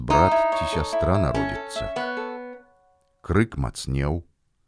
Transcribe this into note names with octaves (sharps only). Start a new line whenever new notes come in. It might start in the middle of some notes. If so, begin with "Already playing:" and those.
D#4 E4
E4
C#5
A4
E4
E4
C#4 A4
A4
E5
B3 C#5
A4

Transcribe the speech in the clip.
брат ці сястра народзіцца. Крык мацнеў,